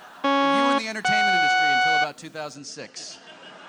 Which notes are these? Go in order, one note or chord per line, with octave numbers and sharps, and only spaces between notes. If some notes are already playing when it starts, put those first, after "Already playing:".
C#4
F#5